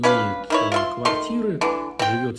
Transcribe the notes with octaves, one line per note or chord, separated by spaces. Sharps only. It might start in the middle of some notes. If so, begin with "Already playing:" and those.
C#4 D4 B4 F5
D#3 E4 C#5
F4 E5 C6
D#3 A3 C6
D3 E3
C4 G5